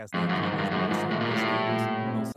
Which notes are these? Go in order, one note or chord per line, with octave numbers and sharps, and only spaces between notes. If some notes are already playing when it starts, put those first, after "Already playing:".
F2 G#3
F#2 D#3
G#2
D#3
G2
F#2 G#3
G#2 F4
A2 G#3
A#2
A2 G3
A#2
A#2
A#2
C4